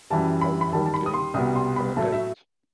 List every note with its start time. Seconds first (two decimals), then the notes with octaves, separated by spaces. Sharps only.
0.10 F#2 E3 G3 A5
0.41 B5
0.61 B5
0.72 D#2 D#3 G3 A5
0.86 A5
0.94 B5
1.06 D#6
1.14 C6
1.34 C2 B2 G3 B3 D#6
1.56 C6
1.76 B5
1.97 A2 F#3 A3 A5
2.12 E5